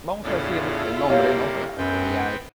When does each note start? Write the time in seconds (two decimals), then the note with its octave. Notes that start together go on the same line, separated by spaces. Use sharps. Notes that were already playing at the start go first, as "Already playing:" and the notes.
0.23 E2 A2 C#3 D4 E4 F4 A4
1.10 C3 G3 A#3 G4 C#5 F5
1.78 F#2 B3 C4 G5